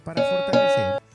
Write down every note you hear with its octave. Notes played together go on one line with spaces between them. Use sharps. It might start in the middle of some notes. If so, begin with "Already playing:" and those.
C#4
C#4